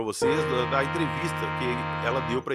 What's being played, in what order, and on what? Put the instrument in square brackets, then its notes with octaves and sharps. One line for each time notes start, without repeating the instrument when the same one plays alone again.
[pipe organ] F2 D#3 A#3 [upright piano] A#4